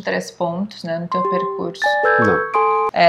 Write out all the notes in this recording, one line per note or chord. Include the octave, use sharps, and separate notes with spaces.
C6
G4
D5 G#5 A6
A4 B4 E6 G6 G#6
C#6
A4 G#5 C6 D#6 D7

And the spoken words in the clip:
três pontos, né, no teu percurso. Não. É,